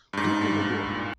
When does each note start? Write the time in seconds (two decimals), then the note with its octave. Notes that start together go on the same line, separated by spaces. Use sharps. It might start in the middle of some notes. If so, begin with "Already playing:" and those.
0.13 G2
0.17 G#2
0.41 G2
0.65 G#2
0.89 A#2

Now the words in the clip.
Tudo mudou.